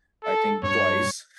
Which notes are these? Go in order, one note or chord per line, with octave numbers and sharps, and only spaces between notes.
A4
G2 C#5